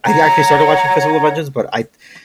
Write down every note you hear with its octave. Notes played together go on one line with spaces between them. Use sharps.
C#5 F#5 A#5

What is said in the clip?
I actually started watching Fistful of Vengeance, but I